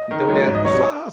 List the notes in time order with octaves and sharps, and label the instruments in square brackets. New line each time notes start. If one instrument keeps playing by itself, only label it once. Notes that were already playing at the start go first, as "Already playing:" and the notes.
Already playing: [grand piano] D#5
[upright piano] D#3
F#3
G#2
[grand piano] D#5
[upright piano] F#3 [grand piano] C#5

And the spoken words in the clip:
Então ele é, é zoado.